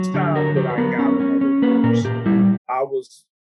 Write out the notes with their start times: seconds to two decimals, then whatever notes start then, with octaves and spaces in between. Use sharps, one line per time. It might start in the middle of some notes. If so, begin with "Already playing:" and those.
Already playing: F#3
0.14 D3 G4
0.35 F#3 A#4
0.56 F#3 G4
0.70 B4
0.78 B3 A#4
0.99 C#4
1.20 C#4
1.41 C#4
1.62 A#3 B4
1.84 A#2 A#4
2.05 A#2 G4
2.26 G3 E4